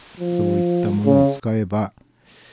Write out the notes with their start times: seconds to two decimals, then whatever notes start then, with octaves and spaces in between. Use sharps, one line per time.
0.20 F3
1.05 C#3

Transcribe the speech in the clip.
そういったものを使えば